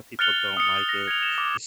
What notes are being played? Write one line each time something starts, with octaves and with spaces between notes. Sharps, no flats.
F6 F#6 A6 C#7 F7 G7
D#6 C#7
A#6
G#6 D7 F7
E7
D6